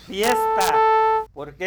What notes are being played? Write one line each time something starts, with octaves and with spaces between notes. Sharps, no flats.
A4
A4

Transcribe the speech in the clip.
fiesta, porque